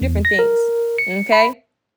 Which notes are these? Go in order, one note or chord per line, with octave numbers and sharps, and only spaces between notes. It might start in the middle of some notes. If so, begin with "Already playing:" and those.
E2
A#6
A#4
C#7
B5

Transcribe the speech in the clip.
different things. Okay.